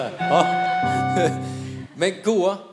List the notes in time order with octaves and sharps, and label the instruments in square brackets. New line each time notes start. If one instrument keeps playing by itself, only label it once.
[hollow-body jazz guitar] F3 [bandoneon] F#5
[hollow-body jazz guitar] G2 C3